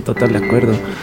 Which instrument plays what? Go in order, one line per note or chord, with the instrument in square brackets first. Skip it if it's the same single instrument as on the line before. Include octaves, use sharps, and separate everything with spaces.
[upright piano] G3 B6
D3
C7
G2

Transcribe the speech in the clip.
total, de acuerdo.